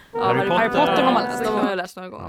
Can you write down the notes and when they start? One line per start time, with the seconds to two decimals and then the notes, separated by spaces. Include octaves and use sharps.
0.14 D2 C3 D#3 G3 B3 A#4
1.07 F4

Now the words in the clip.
Ja, Harry Harry Potter Potter har man läst. De har jag läst några gånger.